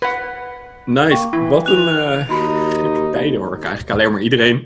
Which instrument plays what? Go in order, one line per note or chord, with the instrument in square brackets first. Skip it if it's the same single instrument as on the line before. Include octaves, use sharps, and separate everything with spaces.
[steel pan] B4 F#5
[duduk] A#3 [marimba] G5 C#6
[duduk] E3 [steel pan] E4
[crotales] F#6 F7
[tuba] D#2 [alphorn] D#4 [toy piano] F#4 B5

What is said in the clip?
Nice. Wat een eh, gekke tijden hoor ik eigenlijk alleen maar iedereen.